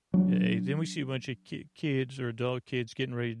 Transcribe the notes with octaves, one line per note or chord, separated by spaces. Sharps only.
F#3 D4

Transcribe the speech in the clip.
Uh, then we see a bunch of ki- kids or adult kids getting ready to